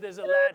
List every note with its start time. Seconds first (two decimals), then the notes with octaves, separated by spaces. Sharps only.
0.23 D#5
0.27 C#5